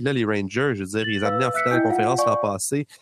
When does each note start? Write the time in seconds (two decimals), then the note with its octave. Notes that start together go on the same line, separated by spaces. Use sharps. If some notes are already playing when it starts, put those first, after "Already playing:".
1.02 A6 F#7
1.24 B4 F5 E6
1.54 E5 E6 F#6 B6 C#7
1.71 E4 D#5 G5 G#5 G6
1.89 F4 F5 F#5
2.18 D5 F5 G#5 C#6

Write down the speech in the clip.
Là, les Rangers, je veux dire, ils les amenaient en finale de conférence l'an passé,